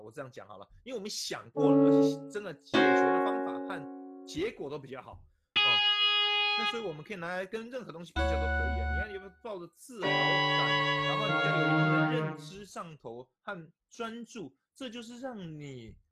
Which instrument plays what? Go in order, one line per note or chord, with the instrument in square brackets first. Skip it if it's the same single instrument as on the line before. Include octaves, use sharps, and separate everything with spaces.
[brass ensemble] D3 C#4 [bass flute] A4
[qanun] C#4 F#4 A#4 C5
[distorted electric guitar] G#4
[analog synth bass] D2 [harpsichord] E4 C#5 [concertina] F#5 F#6
[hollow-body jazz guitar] D3 G4 D5 [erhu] C#5 [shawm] B5
[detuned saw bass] D#3 [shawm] F5